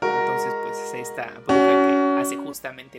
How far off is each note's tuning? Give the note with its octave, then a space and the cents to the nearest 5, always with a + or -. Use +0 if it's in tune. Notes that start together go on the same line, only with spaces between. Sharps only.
G#3 +0 F#4 +5 A#4 +0
C#4 +30 F#4 +25